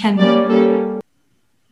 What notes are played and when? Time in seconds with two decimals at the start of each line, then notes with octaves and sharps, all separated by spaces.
0.19 G3 A#3 C#4 D5
0.49 G3 A#3 C#4 A4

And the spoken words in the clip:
kennen?